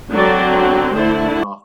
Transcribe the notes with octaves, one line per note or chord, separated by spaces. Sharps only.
D3 F#3 C4 D5
D3 A3 E4 C5